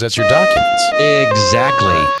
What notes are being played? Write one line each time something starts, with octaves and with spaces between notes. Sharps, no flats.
D#5
F5
D#5
C5
C#5